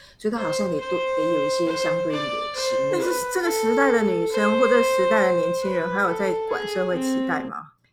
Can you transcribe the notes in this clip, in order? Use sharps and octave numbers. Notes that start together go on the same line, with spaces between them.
C5
C5
C5
D5
C5
B4
A4
C5
B4
A4
G#4
C4